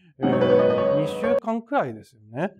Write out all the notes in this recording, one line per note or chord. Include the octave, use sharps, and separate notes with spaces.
G#2 D#3 F#3 D#4 F#5
C#5
B4
C#5
D#5
D#5
C#5
C#5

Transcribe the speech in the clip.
えー、2週間くらいですよね。